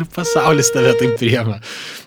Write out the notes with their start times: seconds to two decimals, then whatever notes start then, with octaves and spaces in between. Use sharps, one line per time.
0.23 A#4
0.76 A#4